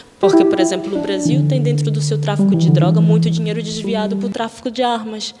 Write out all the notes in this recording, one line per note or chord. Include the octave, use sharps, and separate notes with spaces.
G4
E4
G4
E4
D4
E3
D3
G3
E3
D3
E3
G3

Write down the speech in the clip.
Porque, por exemplo, o Brasil tem dentro do seu tráfico de droga muito dinheiro desviado para o tráfico de armas.